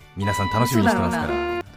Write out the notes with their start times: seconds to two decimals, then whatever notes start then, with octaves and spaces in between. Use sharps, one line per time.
0.24 B5
0.81 A#3
1.27 F4